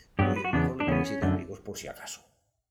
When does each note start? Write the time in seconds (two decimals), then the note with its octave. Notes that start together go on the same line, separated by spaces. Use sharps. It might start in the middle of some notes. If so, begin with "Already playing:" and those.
0.19 G2 F#3 B3 G4
0.36 B4
0.44 F#4
0.53 E2 C#3 B3 D4
0.80 D4
0.87 E2 C#3 B3 C#4
1.22 F#2 D3 A3